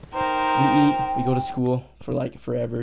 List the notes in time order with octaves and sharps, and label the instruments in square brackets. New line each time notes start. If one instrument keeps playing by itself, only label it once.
[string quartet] D#4 A#4 C5 [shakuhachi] G5